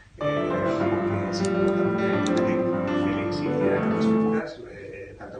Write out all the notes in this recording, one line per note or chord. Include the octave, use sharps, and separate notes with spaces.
D3 D5
F3 E5
G2 C5
G2 E4
G2 F4
F3
G2
F3
F3 G3
F3 G3
F3
A2
F3 G3
A2 D4
F3 C4
F3
F3
G2
F3 D4
G2
F3
D3
D3 B3
G2 G3
F2 A3
E3 A3
E3